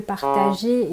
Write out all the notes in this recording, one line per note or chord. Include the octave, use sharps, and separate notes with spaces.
C#3